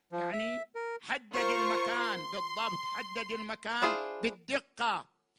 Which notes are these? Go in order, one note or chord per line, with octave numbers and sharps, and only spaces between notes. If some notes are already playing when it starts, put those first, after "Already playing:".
F3
E5
A#4
F4 A#4 C5 C#6
C6
D4 E4 F4 G#4 C5